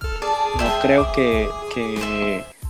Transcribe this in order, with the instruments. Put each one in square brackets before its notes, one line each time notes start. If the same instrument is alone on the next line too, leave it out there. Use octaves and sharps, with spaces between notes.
[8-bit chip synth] A4 F6
[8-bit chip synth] G#4 [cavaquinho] D5 [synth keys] A5
[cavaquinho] C5 E5 G5
[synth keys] D6
[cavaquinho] C5 E5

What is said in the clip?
no creo que, que,